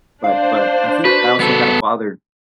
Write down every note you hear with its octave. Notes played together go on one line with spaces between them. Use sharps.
D4 C5 F5
F#4 B4
B3 A4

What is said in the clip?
But, but I think I also had a father